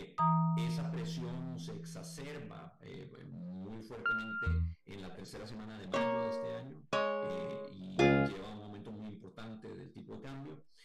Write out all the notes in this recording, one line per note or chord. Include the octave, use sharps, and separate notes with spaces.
E3 A#5 D#6
F6
E2
A#3 C#5
G#3 C#5
C#2 F4 G#4